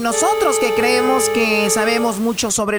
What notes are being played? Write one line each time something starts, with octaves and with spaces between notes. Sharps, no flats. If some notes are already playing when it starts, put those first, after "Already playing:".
G#4 A4 D5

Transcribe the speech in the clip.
nosotros que creemos que sabemos mucho sobre